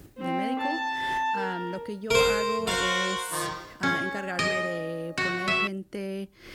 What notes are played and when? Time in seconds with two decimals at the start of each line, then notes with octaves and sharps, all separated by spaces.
0.18 C4
0.59 A5
1.37 A#4
2.10 A#4 C5
2.67 F#4 A#4 C5 F5
3.32 D#3 F3
3.83 C#4
4.39 D#5
5.18 F#4
5.48 E5